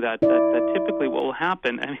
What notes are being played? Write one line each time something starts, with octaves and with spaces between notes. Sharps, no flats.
E4 D5